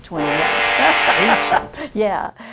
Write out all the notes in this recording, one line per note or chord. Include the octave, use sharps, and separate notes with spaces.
G2 A#2 D3